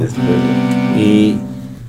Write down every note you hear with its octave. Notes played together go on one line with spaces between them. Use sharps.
C3 G3 B3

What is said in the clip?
después de... Y